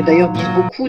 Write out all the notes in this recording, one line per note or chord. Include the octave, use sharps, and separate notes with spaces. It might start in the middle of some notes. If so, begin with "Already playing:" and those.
Already playing: A#2 F#3
A#2 F#3